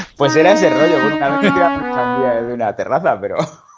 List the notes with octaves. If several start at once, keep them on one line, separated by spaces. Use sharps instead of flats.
D#4
C#4
B3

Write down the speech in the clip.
Pues era ese rollo, bueno, una vez me tiraron una sandía de una terraza, pero...